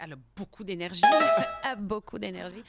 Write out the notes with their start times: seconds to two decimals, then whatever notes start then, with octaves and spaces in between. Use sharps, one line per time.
1.03 G#5
1.12 D#5
1.20 E5